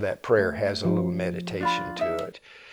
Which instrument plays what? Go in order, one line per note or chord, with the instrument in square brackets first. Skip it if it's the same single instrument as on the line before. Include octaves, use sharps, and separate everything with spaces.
[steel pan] A3
F3
[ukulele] D4 F4 B5
D#4 E5